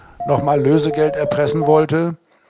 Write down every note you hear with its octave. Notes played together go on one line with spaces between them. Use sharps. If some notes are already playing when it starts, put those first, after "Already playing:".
F5
C#5
A4
A4
F5
C#5
D5
A4
F5